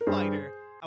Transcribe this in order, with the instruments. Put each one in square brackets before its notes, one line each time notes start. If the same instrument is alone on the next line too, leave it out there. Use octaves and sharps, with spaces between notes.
[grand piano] A#4
[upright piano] G2 [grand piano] G#4 C5